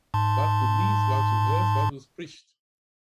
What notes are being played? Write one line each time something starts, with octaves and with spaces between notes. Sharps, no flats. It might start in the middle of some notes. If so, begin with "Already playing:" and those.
G#2 A5 C6